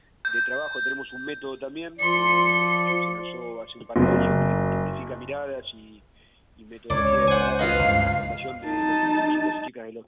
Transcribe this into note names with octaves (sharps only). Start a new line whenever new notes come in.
G6
F3 D5 C6 C#7
F#1
C#2 C#5 D5
C5 F#5 G#5
F4 B4 D#5 F5
C#2 G2
D#4 A5